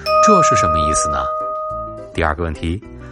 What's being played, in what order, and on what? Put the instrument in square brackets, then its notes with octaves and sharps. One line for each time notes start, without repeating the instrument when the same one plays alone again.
[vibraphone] D#5 D#6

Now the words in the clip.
这是什么意思呢？第二个问题，